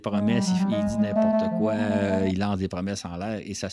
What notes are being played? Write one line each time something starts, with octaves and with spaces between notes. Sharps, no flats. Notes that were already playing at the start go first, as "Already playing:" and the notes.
G#3
G3
F#3
G3
G#3
G#3
A3
A3
F3
A3
A#3
A3
G#3
A3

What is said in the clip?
promesses, il, dit n'importe quoi, euh, il lance des promesses en l'air et ça ne